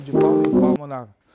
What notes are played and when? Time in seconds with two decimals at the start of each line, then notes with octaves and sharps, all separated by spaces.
0.13 D#3 A3 D#4 G4
0.52 B2 G3 C4 F#4